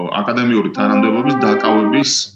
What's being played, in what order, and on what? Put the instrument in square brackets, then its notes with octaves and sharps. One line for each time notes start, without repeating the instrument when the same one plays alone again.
[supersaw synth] C4
G4
D#4